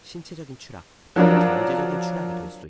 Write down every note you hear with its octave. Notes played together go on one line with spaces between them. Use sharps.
F3 F#3 D4 A#4